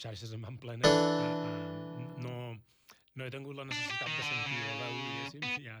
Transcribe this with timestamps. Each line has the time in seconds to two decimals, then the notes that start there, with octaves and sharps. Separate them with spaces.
0.84 E3 D4 A4
3.72 D4
3.91 G4
4.07 D#3
4.23 D3
4.46 C#3
5.43 B3